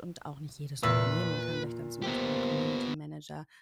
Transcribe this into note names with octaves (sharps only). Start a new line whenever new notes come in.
E2 A#2 B4 E6
A#3 B3 G4 C5